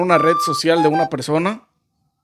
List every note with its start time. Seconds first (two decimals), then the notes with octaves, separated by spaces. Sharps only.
0.10 D6
0.76 G#5
0.93 G5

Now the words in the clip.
una red social de una persona,